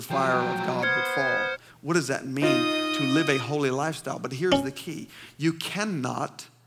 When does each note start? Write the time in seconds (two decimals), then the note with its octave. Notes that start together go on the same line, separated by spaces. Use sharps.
0.11 F3 F#3 G5
0.83 B3 C5 F6 G#6 C#7
2.42 D#4 F4 D#5 D#6
4.52 C#4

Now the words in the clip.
fire of God would fall. What does that mean? To live a holy lifestyle. But here's the key you cannot,